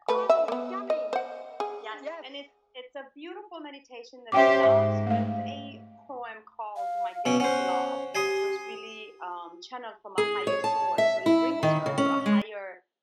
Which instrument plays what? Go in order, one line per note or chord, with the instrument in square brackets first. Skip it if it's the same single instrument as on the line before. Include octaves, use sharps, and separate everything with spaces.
[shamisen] A3 B4
E5
A#3 B3
D#5
C5 F#5
G#4
[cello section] C#4 G4 C5 [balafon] E5 G5 D6
[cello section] G#2 [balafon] E5
[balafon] A3 F5
[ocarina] F5
[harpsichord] B2 C#4 D6
[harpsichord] C#4 C5 [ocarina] F#5
[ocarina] G4 [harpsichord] G#5 C6 D#6
[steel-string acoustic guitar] G#4
C#5
A5
E5
E4
D#3
C#3
C#4
G#3